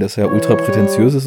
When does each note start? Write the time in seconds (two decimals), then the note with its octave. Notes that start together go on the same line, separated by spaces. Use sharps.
0.24 E3 C#5
0.67 G3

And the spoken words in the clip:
dass er ultra prätentiös ist